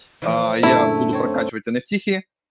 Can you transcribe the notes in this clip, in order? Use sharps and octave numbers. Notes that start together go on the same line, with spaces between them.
E3 F3 A#4
F#2 A#2 D3 A3 E4
C4 C#5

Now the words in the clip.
А, я буду прокачивать NFT,